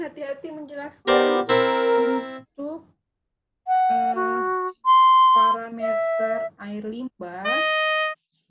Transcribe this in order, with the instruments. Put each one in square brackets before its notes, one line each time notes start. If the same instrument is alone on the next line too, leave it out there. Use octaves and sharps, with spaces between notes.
[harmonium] B3 G4 [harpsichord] A#4 C5 D5
[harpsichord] C4 E4 [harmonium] A#4
[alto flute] F#5
F#4
C6
E5
[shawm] D#5